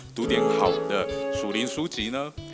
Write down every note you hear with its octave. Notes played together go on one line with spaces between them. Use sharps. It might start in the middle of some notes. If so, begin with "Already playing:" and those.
E3 A3 C#4 G#4
C#4 G#4 C#5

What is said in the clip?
读点好的属灵书籍呢？